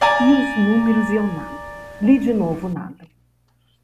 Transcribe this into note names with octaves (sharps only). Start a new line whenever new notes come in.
D5 G#5 A#5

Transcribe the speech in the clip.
e os números iam nada. Li de novo nada.